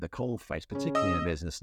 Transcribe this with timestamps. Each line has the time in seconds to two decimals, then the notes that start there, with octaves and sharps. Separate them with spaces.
0.71 C#3 C#4
0.95 D#5 D#6 E6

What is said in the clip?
the coal face, particularly in a business